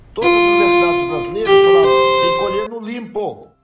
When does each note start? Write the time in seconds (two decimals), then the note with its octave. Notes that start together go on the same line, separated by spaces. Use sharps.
0.22 F4
1.46 G4
1.84 C5